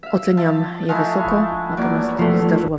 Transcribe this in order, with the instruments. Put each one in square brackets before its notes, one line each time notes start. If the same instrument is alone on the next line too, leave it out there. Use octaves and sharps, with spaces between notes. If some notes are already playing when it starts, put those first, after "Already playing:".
[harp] E5 F5
[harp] F3 [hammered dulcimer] E5 A5
[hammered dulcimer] G#3 A3 E4 [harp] F5
[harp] E2 A#3 D5 [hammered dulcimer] F#3
[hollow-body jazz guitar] F3 A3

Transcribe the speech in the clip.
oceniam je wysoko, natomiast zdarzyła